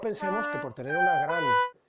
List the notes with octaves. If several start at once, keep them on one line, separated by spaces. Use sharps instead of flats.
D4
G5
B4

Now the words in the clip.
pensemos que por tener una gran,